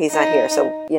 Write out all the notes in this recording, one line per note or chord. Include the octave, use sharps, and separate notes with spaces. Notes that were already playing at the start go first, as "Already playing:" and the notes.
D#4